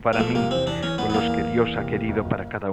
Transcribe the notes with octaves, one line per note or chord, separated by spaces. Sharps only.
A#3
F3 A3
C3 A#3
E2 C4
E2 D4
E2 C#4
E2 B3
B3
E2 A#3
E2
E2
E2
C3
C3
G1
G1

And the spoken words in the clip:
para mí, con los que Dios ha querido para cada